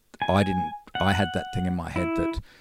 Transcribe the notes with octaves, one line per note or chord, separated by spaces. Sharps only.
G#5
F#5
E4